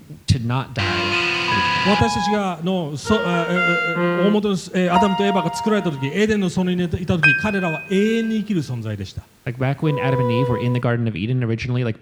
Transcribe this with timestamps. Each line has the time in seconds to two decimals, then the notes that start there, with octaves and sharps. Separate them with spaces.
0.79 G2 F4
1.12 F3 B3 D#7 E7
1.48 B5 G#6
1.88 G#5
3.06 A#4
3.56 F5
3.96 F3
4.94 F5 A#5
7.23 G6 D#7
9.86 B4